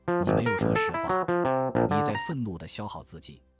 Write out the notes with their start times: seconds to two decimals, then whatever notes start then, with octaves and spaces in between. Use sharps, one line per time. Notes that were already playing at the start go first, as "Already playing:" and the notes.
0.08 F3
0.27 G#1
0.46 A#4
0.61 A1
0.76 A4
0.94 E4
1.09 F#3
1.28 F3
1.45 C3
1.75 A#1
1.91 D3
2.15 A#5